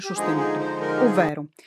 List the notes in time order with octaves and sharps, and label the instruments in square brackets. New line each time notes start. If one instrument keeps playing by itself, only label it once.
[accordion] G4
D3 F3 G#3 D#4 G#4
G#4
C5
A#4
G4
G#4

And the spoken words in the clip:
sostenuto. Ovvero,